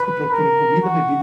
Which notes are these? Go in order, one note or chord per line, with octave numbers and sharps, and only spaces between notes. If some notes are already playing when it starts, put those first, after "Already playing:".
Already playing: B4
A#4
F#4